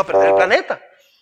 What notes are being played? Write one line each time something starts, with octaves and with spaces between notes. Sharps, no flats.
G2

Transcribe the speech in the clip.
a perder el planeta.